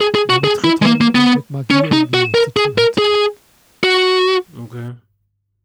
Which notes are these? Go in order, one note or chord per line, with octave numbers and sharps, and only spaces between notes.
G#4
G#4
F#4
G#4
E4
G#3
A#3
A#3
B3
C#4
D#4
F#4
A#4
G#4
A#4
G#4
F#4